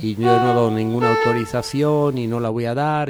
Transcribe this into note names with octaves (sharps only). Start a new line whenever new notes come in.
F#4
A4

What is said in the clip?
Y yo no he dado ninguna autorización y no la voy a dar.